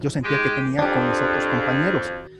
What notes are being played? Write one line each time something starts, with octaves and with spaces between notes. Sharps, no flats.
G#3 G4
F2 D4 G4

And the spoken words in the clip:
yo sentía que tenía con mis otros compañeros.